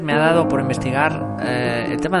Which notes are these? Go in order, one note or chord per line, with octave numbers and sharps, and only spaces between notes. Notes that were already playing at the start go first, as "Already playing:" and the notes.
D#3 A#3
G#1 C4
G#1 C4
G#1
G#1
G#1
D3
F3
D3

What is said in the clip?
me ha dado por investigar eh, el tema